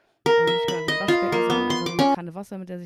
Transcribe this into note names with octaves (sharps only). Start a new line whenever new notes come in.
A#4
E5
B5
D#5
F4
A#3
B3
C6
D6
C#4